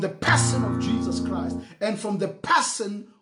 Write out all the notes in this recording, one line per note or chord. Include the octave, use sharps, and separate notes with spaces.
F2 A#2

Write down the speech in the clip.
the person of Jesus Christ, and from the person